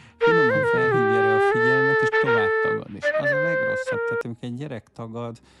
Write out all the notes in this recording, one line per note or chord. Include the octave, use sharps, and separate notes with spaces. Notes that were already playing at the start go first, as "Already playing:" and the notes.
A#4
A4
C5
A#4
A4
G4
A4
A4
A#4
A4
D5
D#5
D5
C5
C5
A#4